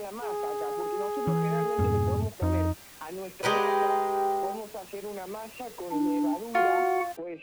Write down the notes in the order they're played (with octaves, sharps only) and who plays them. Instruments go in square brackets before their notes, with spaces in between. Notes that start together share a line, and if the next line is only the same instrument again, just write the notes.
[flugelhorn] G#4
[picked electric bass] E3
F2 G#2 B2
[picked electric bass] F2 [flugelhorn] D#4
[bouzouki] G#3 G4 A#4 B4
[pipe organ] D4
[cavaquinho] F4 [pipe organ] F#4 F#5